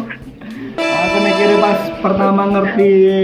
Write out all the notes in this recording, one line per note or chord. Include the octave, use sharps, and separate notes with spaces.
E4 D5 A5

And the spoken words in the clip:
Aku mikirnya pas pertama ngerti